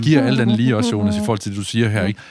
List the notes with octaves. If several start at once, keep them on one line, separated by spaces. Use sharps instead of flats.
C#4
C4
G#3
A3
G3
G#3
A3
B3
A#3
G#3
G3